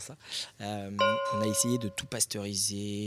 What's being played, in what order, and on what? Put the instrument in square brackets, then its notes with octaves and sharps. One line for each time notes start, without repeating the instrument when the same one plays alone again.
[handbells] C#5 C6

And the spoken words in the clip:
ça, euh, on a essayé de tout pasteuriser,